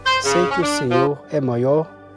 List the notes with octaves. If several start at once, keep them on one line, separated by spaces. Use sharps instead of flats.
C5
C#3
C#4
D4
F3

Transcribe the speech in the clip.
sei que o Senhor é maior